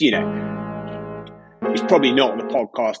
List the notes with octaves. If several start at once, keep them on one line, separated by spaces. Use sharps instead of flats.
A1 G#3
A3 A#3 F#4 G#4 C5